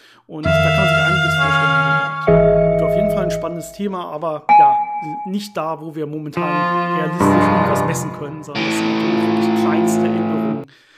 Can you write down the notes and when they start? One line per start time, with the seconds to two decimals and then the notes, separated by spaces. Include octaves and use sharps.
0.46 F2 D#3 E5 F5
1.40 C#4
2.27 G#1 E3 G#4 D#5 E5 C#7
4.49 G#5
6.37 F3 F4
7.20 F1 G2 G#3 F4
8.56 A2 E3
9.04 F4